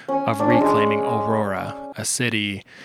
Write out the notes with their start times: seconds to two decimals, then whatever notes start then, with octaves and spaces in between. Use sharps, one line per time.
0.08 C#4
0.40 D4
0.50 C#4
0.61 G#3